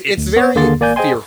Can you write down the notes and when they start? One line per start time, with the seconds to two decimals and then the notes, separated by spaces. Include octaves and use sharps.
0.17 D2
0.36 B3 C#5
0.55 D#2 D3 A#3 G#4 C6 A6
0.80 G#1 A#3 D5 G#5 G6
0.96 G#4 C5 D#5 G5 G#5 C6